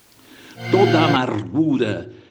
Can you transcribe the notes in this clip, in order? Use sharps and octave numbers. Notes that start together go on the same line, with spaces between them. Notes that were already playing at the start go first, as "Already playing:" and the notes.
A#2 F3 F5 F#5 G6 C7